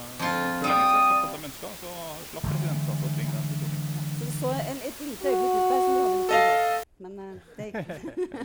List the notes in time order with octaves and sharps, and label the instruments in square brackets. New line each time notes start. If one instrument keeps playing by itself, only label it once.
[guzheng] F2 F4
[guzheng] G3 [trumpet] D#6
[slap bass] D3 E3 G3 G#3
[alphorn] F#4
[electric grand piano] A4 D#5 F5